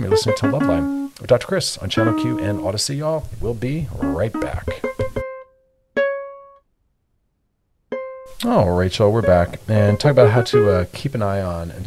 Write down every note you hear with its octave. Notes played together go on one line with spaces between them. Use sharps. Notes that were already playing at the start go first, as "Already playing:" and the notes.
A4
C5
C#4
C#4
E4
D#4
C#4
D#4
C5
C5
C5
C5
C#5
C5
C#5
C#5
C5
A4
G#4
F#4
G#4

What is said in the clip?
You're listening to Loveline with Dr. Chris on Channel Q and Audacy, y'all. We'll be right back. Oh, Rachel, we're back and talk about how to uh, keep an eye on and